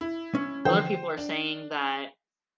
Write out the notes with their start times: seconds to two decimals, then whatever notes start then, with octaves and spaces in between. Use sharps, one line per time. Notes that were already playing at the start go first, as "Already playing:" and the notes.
0.01 E4
0.35 C#4
0.65 D3 E3 F3 C5 G5
1.18 D4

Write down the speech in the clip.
Other people are saying that